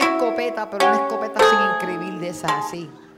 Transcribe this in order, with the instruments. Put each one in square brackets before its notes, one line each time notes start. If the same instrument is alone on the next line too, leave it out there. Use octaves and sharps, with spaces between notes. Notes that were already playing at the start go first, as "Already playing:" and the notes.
[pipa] E4 F#4
[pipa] C#4 [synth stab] G4 F#5 G#5
[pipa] A3 G#4 [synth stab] A4 C5
[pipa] G#3 [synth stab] A5